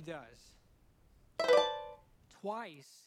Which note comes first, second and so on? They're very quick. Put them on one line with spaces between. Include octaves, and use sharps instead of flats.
E5 C5 B4 D5 A5